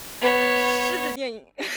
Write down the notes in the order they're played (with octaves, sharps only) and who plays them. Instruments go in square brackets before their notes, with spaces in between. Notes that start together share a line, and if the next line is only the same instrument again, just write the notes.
[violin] B3 C#5